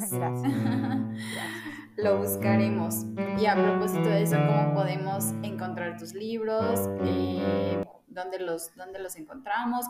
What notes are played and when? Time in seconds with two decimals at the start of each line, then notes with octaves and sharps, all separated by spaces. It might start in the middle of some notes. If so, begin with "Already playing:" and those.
0.11 B2
0.50 A2
2.02 G2
2.41 A2
3.17 G3
3.55 F#3
3.93 E3
4.31 D3
5.08 A2
6.60 G2
6.99 F#2
7.37 G2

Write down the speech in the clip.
Gracias. Gracias. Lo buscaremos. Y a propósito de eso, ¿cómo podemos encontrar tus libros? Eh, ¿dónde, los, ¿Dónde los encontramos?